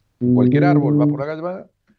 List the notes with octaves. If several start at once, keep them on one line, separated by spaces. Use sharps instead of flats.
B2
D3
D3